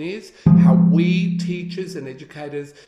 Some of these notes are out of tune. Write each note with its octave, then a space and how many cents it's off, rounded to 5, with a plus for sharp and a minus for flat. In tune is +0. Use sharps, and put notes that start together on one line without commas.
F3 -20 G#3 -20